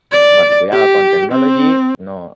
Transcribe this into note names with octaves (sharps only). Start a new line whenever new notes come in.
D5
G4
C4